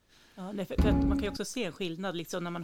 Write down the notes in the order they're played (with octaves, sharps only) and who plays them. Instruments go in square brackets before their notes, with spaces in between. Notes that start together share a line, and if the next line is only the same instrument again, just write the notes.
[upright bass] C#4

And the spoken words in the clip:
Ja, nej, för, för att man kan ju också se en skillnad liksom när man